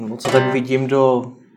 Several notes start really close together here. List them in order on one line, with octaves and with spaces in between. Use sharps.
F#3 E3 G3 C3